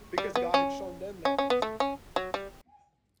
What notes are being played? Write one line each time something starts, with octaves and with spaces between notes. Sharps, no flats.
G3
B3
C#4
C#4
C#4
B3
A3
C#4
F#3
G3